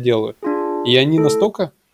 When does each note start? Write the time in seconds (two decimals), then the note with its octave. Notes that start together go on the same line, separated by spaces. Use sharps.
0.43 D4 F4 G#4
1.18 A3 E4 A4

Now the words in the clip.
делают. И они настолько,